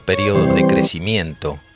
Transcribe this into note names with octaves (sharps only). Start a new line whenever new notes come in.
C#5
C3 E3 G3 C5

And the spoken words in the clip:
periodos de crecimiento